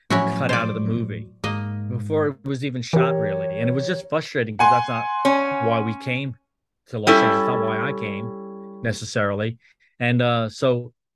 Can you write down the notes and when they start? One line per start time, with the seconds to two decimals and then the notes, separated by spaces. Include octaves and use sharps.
0.10 A2 F3 F#3 C#4 E4 F#4
0.49 C5 D5
1.44 G#2 A#3 D#5
2.93 E3 G4 A#4 C#5
4.59 F#5 G#5 C6
5.25 C#4
7.07 G3 C#4 E4 A4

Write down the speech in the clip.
cut out of the hmm. movie before it was even shot, really. And it was just frustrating because that's not why we came to Los Angeles. It's not why I came necessarily. And uh, so